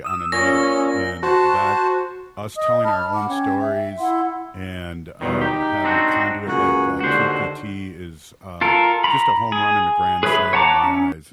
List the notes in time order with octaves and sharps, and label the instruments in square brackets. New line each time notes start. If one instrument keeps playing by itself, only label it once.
[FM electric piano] D#6 E6
[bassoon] A#2 [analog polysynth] C#4 [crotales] A#6
[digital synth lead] F#4 [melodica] C5 A5
[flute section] D#5 D#6
A5 B5 F6
F#5 D6
C#4 G5
E5
E4 F#5 C6
[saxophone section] E2 F#3 G3 [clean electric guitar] B2 D#3
[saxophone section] D#4 [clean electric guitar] G4
[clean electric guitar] C4 D4 F#4
[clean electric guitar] C#2 [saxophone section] A#3 F#4 G#4
[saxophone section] D#2 D3 D4 [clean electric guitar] F#4 C5
[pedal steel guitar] F4 A4 A#4
A#5 B5
G#4
G#4 B4 C#5 E5 B5
C#5 F#5 A5 A#5 D6
C#4